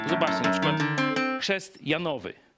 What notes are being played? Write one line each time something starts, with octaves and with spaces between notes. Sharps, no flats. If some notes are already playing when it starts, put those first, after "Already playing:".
Already playing: A2
F#2
F#2
F#2
D#3
D3
C4
C4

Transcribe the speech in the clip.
Bo zobaczcie, na przykład chrzest Janowy